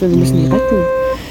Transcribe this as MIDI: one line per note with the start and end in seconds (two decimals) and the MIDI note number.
0.12 0.51 48
0.52 1.13 72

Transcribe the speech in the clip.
Wir müssen die retten.